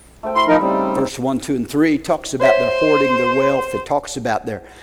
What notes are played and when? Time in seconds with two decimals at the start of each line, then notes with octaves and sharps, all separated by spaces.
0.23 A3 C5 G5
0.35 E4 G5 B5 C6
0.48 F3 D#4 A#4
0.60 C#3 G3 C4 D#4
2.41 C5 C#5 E5 B6